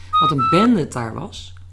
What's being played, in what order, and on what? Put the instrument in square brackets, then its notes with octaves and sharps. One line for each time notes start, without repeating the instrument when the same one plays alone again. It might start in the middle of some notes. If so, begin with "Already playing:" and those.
[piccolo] D#6
E6